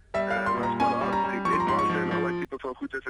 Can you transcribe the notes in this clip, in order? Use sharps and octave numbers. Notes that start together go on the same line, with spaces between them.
G3 E5
F5
G3
C6
A#2
A#5
C#4 G#5
G3
A#5
G3
F3 C#6
C6
A#5
G#2 C6
C#6
F3
F3